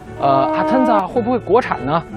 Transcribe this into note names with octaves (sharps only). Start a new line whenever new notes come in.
D#4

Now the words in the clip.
：“呃，Atenza 会不会国产呢？